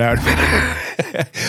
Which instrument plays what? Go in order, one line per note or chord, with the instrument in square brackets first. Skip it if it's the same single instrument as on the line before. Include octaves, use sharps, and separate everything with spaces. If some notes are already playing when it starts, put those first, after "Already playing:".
[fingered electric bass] G1 D#2 C#3 B3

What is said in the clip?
out of it.